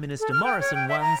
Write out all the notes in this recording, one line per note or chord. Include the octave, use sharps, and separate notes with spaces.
A4
F6
G5
C#5
G5
E5
A#5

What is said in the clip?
Minister Morrison ones